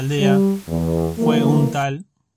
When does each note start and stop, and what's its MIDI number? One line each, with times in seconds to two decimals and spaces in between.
0.20 0.53 55
0.68 1.09 40
1.18 1.70 52
1.18 1.70 54
1.18 1.70 57
1.18 1.70 58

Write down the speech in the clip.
aldea fue un tal